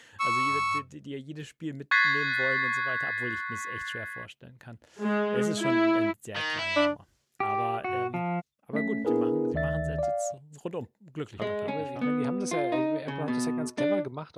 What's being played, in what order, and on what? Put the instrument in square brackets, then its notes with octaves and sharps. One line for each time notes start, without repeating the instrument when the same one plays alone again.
[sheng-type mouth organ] C#6 E6
[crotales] C#6 F#6 G#6 A6 B6 C7
[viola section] G#3
E4
[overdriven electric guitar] D#3
E4
[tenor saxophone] D4
[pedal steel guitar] G4
F#4
F3
[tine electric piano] A3 C#4 B6
B3 D4 E4 G#4 A#4 B4
D2 D#3 D5 E5 A6
D5 F5
[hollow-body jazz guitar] G#3
C#4
B3
F4
D#4
C#3
B2
D4